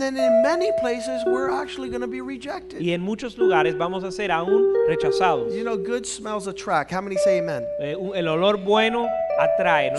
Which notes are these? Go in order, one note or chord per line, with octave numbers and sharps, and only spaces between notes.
E5
F#4
F#4
G4
A#4
G4
D5
F#5
E5
D5